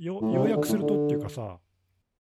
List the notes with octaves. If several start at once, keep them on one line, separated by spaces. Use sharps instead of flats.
A2
C3
D3
D3
A2
D3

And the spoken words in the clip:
よ、要約するとっていうかさ、